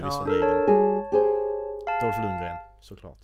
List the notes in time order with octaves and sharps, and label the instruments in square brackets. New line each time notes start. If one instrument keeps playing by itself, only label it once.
[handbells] D4 A4 A#4
C#5 A5
[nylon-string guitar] G3 F#4 G#4
G4 G#4 C5
[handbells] F5 A5